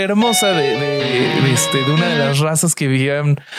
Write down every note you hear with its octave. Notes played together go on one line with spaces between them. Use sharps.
F#5
A4
D5
B2
D#3
C#5
A#3
A#3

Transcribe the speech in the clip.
hermosa de, de, este, de una de las razas que vivían